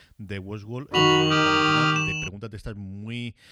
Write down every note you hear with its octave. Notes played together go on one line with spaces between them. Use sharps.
D#3 F#4 B5 C#6 F7 F#7
G4 D#6 F6
E7